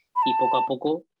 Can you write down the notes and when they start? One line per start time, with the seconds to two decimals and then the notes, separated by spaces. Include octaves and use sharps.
0.16 B5
0.23 A5